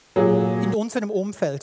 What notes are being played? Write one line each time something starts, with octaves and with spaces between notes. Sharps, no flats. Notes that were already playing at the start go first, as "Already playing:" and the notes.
A#2 F#3 G#4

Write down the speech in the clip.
in unserem Umfeld.